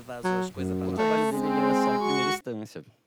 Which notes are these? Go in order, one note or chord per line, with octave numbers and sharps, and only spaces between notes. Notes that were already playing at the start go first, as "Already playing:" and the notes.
F#3
F#2
A3
G#3 C4
F#4 C#6